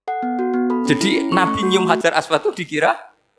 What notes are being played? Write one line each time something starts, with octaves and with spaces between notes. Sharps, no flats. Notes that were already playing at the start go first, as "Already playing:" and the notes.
A4 F#5
B3
F#4
B3
A4 B5
C#4
E4
C#4
A4 C#6
A3
F#4
A3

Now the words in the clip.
Jadi Nabi nyium hajar aswad itu dikira